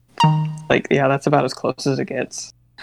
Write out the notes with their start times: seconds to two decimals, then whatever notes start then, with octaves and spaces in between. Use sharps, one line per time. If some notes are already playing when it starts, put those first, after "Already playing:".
0.20 D#3 A#5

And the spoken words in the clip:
Like, yeah, that's about as close as it gets.